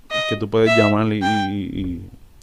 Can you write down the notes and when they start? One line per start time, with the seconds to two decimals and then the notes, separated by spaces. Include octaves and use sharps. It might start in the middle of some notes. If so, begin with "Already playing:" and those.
0.11 D#5
0.67 E5
1.22 G5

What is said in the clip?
que tú puedes llamar y... y- y-